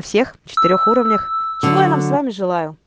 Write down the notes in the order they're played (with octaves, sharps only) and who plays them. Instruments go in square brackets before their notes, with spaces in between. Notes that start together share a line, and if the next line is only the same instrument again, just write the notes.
[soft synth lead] E6
[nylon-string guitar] D3 F#3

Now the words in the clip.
всех четырех уровнях. Чего я нам с вами желаю?